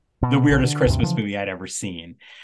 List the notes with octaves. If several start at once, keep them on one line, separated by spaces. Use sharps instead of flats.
B2
A#1 D3
D3
D2 G2 C3
C#3 E3 F3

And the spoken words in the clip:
the weirdest Christmas movie I'd ever seen.